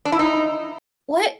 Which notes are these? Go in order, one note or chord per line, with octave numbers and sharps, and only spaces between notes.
D4
E4
D#4